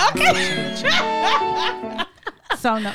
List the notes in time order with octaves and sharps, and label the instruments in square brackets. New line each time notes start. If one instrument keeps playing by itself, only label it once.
[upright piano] F#3
A3
[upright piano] D#4 [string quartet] A4
[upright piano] F#4
A3